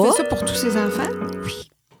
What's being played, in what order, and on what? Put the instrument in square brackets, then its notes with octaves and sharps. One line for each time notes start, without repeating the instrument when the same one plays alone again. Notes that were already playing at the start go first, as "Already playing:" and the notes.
[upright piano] B3 [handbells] A#4 D5
[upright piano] F#2
[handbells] B4
[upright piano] B3 [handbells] A#4
[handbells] G#4 B4
[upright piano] F#2
F#2